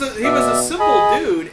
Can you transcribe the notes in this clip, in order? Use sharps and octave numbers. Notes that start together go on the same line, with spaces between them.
B2 D5 E5
G#4 D#5 G#5 B5